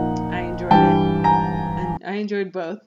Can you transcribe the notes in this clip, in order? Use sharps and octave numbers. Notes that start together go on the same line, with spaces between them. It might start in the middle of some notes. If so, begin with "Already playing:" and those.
Already playing: A#2 F3 A#3 D#4 F#5
G2 E3 G3 G5 A5
G#5 A#5